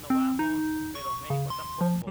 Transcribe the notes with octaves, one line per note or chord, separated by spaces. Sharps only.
C4
D#4
C#6
C#3
C6
F3